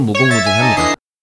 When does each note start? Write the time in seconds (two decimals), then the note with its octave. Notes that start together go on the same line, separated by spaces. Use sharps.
0.15 C#5
0.31 E5 A6
0.46 G#5
0.62 D#4 A5 A#5
0.77 D3 E3 D#5 C7